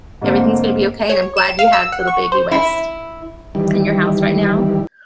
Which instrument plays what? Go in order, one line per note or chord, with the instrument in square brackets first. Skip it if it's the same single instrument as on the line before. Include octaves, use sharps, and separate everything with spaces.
[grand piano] G#2 D3 A#3 C4
[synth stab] C#5
E7
F5
E6
F#5
C#6
C5
[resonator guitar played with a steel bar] E4
[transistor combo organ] D#3 E3 G3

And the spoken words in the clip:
everything's going to be okay. And I'm glad you have little baby West in your house right now.